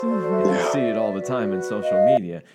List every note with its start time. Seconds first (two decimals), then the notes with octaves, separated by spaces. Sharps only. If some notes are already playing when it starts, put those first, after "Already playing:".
Already playing: F#4 A4 C5
0.09 D5
0.31 D5 E5
0.46 F5
0.52 D5 E5
1.18 F#4 B4
1.82 D#5 F5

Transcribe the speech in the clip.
Mm-hmm. And you see it all the time in social media.